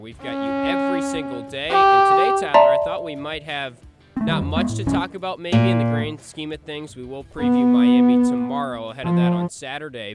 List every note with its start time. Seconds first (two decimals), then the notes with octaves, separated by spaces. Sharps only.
0.24 C#4
1.70 G4
2.54 D5 E5 A5 A#5 C6
4.17 A3 C4
4.28 D#3 G3
4.41 F2
4.56 G#3 B3
4.69 A2
4.86 B1 G2 E3 C#4
5.52 A#2
7.40 B3
9.03 F3